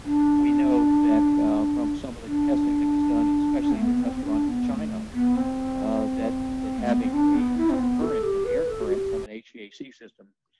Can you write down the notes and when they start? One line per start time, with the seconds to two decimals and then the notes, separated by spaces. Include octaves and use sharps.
0.05 D4
2.27 D4
3.59 D4
3.72 A3
3.82 B3
3.95 B3
4.03 C4
4.16 C4
4.25 D4
4.48 B3
4.70 A3
5.14 B3
5.36 C4
6.79 A3
6.90 B3
7.02 C4
7.13 D4
7.35 B3
7.57 E4
7.70 C4
7.79 B3
8.02 A4
8.23 G4
8.45 B4
8.68 A4
8.81 F#4
8.90 G4